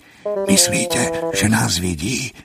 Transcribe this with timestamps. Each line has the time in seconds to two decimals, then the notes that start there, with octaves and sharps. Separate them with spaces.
0.25 G#3
0.36 G3
0.47 G3
0.58 F3
0.90 E3
1.22 E3
1.32 G2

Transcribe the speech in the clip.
Myslíte, že nás vidí?